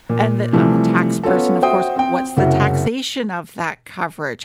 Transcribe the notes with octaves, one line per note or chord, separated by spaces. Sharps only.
A#2
C3 E3 F3 G3 A3
B3 C#4 F4 A4
F#4 C5 E5 G5 D#6
C4 G5
F#1 C2 C#3 F#4 E5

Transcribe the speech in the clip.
And then I'm a tax person, of course. What's the taxation of that coverage?